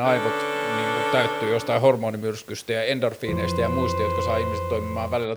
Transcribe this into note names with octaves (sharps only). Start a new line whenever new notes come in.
D3 C#4 D4 A4 B4
F2 E3 F3 B4 C5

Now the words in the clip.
aivot niin kuin, täyttyy jostain hormonimyrskystä ja endorfiineista ja muista, jotka saa ihmiset toimimaan välillä